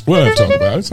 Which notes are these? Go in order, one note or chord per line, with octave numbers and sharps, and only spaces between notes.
C#5
A4
D5
C#5
D5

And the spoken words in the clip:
We don't have to talk about it. It's